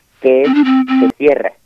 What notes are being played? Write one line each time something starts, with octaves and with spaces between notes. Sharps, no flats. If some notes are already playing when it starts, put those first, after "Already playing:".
C4
D4
C4
C4